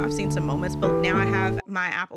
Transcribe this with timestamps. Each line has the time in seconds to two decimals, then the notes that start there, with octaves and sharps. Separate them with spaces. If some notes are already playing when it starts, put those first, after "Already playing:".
Already playing: D3 A4
0.23 D2
0.54 D2
0.83 E3 G4 B4
1.14 A2 G4